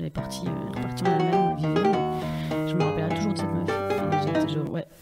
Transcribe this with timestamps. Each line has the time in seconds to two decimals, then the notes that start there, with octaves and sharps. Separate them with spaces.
0.18 C2
0.46 C2
0.76 B2
1.05 F#3 G4
1.20 F#4
1.33 D#2 G4
1.63 D#3
1.76 G#4
1.84 G4
1.93 D#2 F#4
2.22 D#2
2.51 D#3
2.80 G2 G#4
3.10 E3
3.39 G2
3.68 G3 A4
3.90 G#4
3.98 G2
4.12 G4
4.27 E3
4.35 D#4